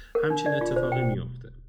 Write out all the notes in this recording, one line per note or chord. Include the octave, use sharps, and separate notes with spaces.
A#4
D4
D5
F4
C5
G5